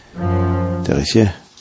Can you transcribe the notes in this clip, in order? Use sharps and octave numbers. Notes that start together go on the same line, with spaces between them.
F#2 F3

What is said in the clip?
Det er ikke